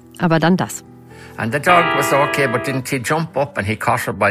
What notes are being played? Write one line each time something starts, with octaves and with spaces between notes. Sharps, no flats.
E4 G4 G#4 A#4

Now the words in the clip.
Aber dann das. And the dog was okay, but didn't he jump up and he caught her by